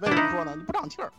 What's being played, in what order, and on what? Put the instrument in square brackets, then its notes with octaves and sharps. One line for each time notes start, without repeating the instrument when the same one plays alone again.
[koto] D4
E4
D#4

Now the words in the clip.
为什么说呢？你不长气儿。